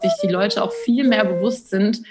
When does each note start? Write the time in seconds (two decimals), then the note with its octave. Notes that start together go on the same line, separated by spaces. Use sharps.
0.01 E5
0.18 D5
0.36 A#4
1.05 C5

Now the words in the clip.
sich die Leute auch viel mehr bewusst sind,